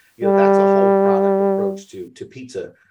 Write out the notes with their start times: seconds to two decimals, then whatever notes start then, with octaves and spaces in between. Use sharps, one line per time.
0.24 G3